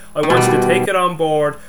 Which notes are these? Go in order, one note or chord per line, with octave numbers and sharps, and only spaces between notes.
D#3
B2
G3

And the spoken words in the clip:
I want you to take it on board.